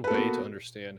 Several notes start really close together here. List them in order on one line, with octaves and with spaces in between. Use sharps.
B4 A4 A#3 F#4 B3